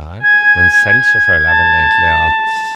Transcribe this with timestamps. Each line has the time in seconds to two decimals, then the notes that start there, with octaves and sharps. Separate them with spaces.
0.23 G#5 G#6
1.50 A5